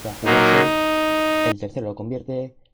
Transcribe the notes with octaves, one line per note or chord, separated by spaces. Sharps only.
A#2 F#3 A#3 D#4